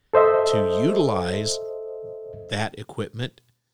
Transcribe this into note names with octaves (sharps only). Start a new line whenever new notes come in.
A4 C5 D#5 E5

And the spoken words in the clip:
to utilize that equipment